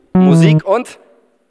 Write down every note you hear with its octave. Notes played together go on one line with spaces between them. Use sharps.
F#3
E3
D#3